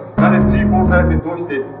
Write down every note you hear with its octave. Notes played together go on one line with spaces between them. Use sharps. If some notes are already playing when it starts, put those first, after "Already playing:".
C#3 G#3
E1
E1
D#2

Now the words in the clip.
ら、なぜ追放されて、どうして、